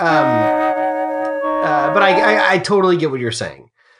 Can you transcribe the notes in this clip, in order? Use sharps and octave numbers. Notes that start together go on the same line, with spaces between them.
D#4 F#5
C#5
D#4
C#5
D#4 C#6
C#5
D#4 A5
F#5